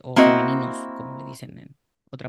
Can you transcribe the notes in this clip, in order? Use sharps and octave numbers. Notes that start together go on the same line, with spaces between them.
A#3 C4 E4 F#4 D#5